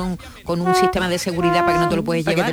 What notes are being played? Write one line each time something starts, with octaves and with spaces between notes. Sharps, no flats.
F#4
F4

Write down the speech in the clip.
un, con un sistema de seguridad para que no te lo puedes Para que llevar.